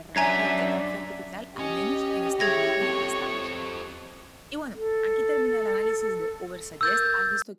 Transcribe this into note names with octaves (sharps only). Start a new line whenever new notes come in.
F#2 D4 E5 G#5 A#5 G#6
C#4 G4 D#5
E4 G#4 C#5 G#6 A#6
C4 A4
A4
A#4 E6 G6 A6